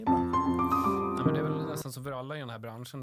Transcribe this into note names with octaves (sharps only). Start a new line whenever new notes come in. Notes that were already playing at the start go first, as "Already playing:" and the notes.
F2 A5
C6
F2
D6
D#6
G3 D6
D#3